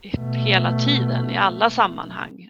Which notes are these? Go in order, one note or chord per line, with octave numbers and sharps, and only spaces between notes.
B2 A3